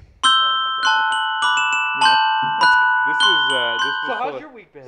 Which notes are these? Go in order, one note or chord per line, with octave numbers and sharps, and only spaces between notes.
C6 E6 G6 G7
A5 C6 F#6
F#7
B5 D6 F#6 F#7
E7
E7
A5 C6 G6 F#7
B5 F#6
C6 F#6 G7
F#7
C6 G6